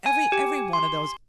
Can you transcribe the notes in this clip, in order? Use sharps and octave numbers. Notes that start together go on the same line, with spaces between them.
G#5
G4
C6